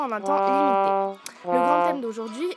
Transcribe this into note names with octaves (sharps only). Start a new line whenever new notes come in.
G3
F3